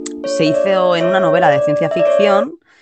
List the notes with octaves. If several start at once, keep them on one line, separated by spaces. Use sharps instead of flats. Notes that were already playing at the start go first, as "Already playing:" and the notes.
Already playing: A#3 D4 F4 A4
C#5
E5
D5
C#5 E5
D5
E5
D5
C#5